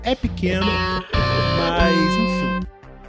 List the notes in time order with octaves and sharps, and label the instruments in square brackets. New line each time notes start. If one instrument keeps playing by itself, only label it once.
[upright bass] F2
[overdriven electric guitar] F#3
[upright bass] F#2 B2 [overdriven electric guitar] C4 D5
[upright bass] F#3 [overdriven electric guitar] C5